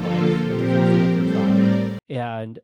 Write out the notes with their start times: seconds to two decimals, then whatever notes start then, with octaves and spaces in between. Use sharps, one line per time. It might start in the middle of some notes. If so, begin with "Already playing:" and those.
Already playing: D3 F3 A#3 F4 A4
0.39 A#2 F3 C4 G4 A#4
1.07 A2 G3 C4 A4 C5
1.42 A#4 D5